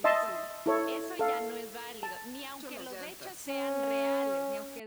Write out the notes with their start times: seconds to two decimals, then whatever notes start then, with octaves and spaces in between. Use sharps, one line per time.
0.04 D#5 E5 A5 C6 D#6
0.66 E4 A4 C#5
1.19 A4 F5
2.03 A5
3.48 C#4